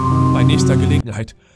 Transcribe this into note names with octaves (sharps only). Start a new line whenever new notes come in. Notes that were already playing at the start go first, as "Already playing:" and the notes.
Already playing: F#2 C3
D#3
F#2
F#3
F#2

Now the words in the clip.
Bei nächster Gelegenheit,